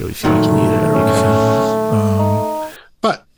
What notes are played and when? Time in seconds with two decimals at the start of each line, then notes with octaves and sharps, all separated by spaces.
0.23 A#2 D#3 F#3 A3
0.95 C#4
2.19 D#4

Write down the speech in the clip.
really feel like you need Yeah, it. You kind of. Um, but